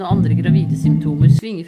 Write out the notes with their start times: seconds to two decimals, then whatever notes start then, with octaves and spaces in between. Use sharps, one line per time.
0.11 A#2 F3 A3 C4
0.47 D#3 A3 C4
0.84 D#3 A3 D4
1.20 C3 D#3 G3